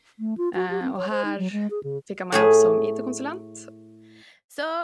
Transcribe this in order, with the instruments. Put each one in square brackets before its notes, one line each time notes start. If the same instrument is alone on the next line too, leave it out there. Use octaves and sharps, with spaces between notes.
[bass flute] A3
F4
F#4
G4
C4
C#5
C5
D#4
F#3
G#3
G#4
C#3
[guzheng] A2 A3 G#4